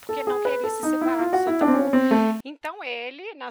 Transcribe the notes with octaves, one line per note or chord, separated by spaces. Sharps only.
A4
G#4
B4
A4
D#4
E4
F4
F#4
E4
D4
C4
C#4
C4
A3